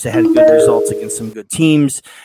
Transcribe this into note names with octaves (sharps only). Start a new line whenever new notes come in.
E4
D#4
D#5
A#4
G#4